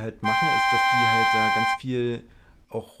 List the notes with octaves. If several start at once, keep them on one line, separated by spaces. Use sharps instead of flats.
G5 C6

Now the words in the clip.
halt machen, ist, dass die halt da ganz viel auch